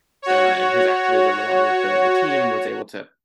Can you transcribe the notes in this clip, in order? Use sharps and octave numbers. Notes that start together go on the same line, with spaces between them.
F#4 C#5